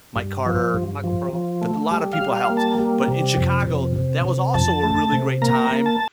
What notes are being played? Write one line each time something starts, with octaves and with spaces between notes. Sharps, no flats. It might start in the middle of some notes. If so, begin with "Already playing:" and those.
G2
F3
G2
F3
F3
A3
G3
F5
G3
F5
A#3
A5
G3
C3
F2
C3
C3
C3
F2 A5
A3
C3
A#3 A#5
A#3
A5